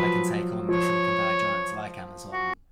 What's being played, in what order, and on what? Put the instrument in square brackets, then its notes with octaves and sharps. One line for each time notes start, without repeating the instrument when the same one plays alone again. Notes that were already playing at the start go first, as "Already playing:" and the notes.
Already playing: [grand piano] F3 F#3 [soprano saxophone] B4
[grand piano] F3 [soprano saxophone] C#5
[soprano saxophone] F#4